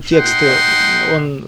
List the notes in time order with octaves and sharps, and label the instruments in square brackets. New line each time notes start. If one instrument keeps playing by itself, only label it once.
[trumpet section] D#4 F#5 G5 C6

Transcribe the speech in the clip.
тексты, он